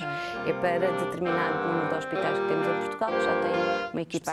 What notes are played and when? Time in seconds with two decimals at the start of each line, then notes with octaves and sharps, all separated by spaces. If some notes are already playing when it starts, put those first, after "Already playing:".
Already playing: F4
0.33 C3 G3 A#3
0.79 D4
1.24 G2 D3 A#3 C4
1.70 C4
2.15 A#2 G3 A#3
2.61 D4
3.06 G2 F3 A#3 G4
3.52 F4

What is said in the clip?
Okay. É para determinado número de hospitais que temos em Portugal, que já têm uma equipa